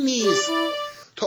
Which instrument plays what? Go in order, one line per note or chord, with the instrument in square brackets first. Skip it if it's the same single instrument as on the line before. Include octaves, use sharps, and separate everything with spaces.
[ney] G4 [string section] D5
[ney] E4